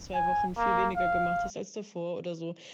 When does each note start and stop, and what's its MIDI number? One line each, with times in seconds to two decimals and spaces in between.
0.15 0.46 80
0.58 0.89 58
0.96 1.47 77